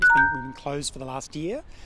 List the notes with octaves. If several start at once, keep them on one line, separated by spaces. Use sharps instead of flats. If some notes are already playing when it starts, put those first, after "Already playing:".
F#6
A#5
G6